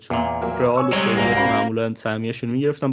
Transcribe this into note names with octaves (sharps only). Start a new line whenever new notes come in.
E2 A#2
F#3 A#3 A#4
C#5 G#5 C#6 E6
C3 G3 G#3 C#5 A#5 G#6
C2 G#2 A#3 G#4 B4
C#4 F#4 C5 B5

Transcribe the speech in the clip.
چون رئال و سویا که معمولا سهمیه‌شون می‌گرفتن.